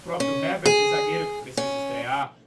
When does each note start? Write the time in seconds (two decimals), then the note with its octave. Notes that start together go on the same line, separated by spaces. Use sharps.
0.20 C#4
0.66 G#4
1.57 C#4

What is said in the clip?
próprio Herbert, zagueiro, que precisa estrear.